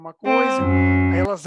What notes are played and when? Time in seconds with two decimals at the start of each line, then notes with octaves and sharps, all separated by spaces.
0.25 C4
0.61 F#2